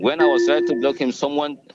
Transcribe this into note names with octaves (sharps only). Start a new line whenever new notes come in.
F4 A6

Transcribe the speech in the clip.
When I was trying to block him, someone